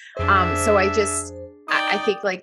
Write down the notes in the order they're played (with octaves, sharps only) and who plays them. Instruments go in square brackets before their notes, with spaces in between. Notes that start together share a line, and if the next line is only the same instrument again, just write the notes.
[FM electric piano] F2 C5 [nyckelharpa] D4 G#4 [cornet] E5
[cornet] D#4 [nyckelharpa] D5 G5 [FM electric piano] D#6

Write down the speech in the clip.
Um, so I just, I, I think like